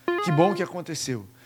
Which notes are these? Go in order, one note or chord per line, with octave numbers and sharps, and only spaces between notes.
F4
G#4
F4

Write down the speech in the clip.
Que bom que aconteceu.